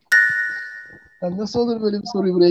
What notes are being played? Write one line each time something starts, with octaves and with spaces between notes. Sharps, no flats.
F#6 A6 A#6